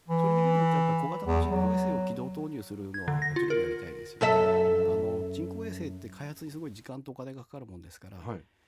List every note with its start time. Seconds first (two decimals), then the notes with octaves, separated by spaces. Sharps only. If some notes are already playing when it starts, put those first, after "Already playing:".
0.08 E3
1.26 E2
1.48 F#3
2.94 G#6
3.08 D3
3.22 A#6
3.36 F4
3.50 A#4
4.21 F#2 A4 E5